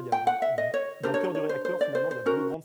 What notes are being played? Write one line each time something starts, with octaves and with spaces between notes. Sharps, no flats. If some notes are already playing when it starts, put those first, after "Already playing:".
Already playing: F4
G5
F#5
E5
D#5
C#5
D4 G4 A#4 C5
C#5
C#5
C5
C5
D5
C5
C5
C#4 F#4 A#4